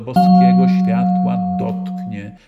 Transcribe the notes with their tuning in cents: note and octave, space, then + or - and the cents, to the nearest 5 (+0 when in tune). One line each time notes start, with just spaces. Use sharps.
F#3 +0 F5 +30